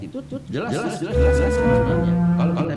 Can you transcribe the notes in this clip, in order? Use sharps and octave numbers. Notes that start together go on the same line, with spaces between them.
D2 B4
A#1 A#3
F3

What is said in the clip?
itu jelas jelas jelas jelas, jelas sebenarnya. Kalau kita